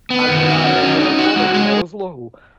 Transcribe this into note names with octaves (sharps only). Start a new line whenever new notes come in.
B3
D#3
F#4
C#4
D#4
D#4
F#4
G#3
G#4